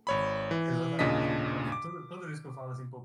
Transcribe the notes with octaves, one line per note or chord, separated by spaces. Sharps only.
G#1 C#5 B5
E3
D#2 A#2 C#3 D4 D#5 B6
D6